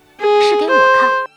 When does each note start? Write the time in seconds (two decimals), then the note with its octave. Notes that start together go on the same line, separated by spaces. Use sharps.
0.20 G#4
0.70 C5